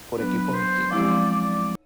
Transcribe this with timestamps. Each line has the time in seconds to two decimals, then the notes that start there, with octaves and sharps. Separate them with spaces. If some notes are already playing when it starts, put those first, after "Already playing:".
0.17 F#3 B3 D4 B4
0.54 C5
0.90 F3 G#3 C4 E4 G4 D5
1.28 D5